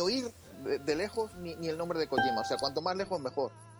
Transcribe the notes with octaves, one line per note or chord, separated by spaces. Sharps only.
G5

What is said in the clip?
oír de, de lejos ni, ni el nombre de Kojima. O sea, cuanto más lejos mejor.